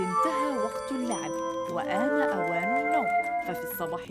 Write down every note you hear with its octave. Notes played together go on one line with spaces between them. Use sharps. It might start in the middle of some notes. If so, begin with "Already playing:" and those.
Already playing: A4
D6
C5
C6
A4
D5
C5 D5
E4 D5
C5
C5
D4
A4
C5 F5
A4
D4
E4
B4
B4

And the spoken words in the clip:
انتهى وقت اللعب وآن أوان النوم، ففي الصباح